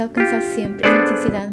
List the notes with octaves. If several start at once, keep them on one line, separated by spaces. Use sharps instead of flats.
F4 G4
B3 D4 G#4 A4 C5 D5